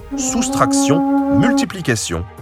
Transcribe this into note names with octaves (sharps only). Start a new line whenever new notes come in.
C#4
C4
C#4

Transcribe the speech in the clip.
soustraction, multiplication